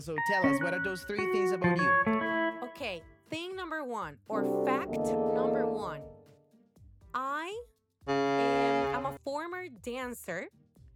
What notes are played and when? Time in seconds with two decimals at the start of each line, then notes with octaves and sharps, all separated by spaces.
0.18 A#5
0.44 C#4
0.61 F#6
1.19 F#4
1.64 F3
1.79 C#5
2.07 A3
2.21 E4
4.32 C3 G3 C4 D4 F#4 A4
4.89 E2 D3 A#3 G#4 A4 D#5
8.09 C#3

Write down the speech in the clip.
So tell us, what are those three things about you? Okay, thing number one, or fact number one. I am I'm a former dancer